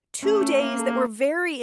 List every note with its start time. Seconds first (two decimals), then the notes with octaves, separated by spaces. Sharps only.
0.23 A3 C#4
0.41 C#4
0.60 A#3 E4
0.79 A4